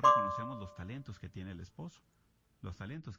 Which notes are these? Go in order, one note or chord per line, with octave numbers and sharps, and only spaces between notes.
D5 C6 D6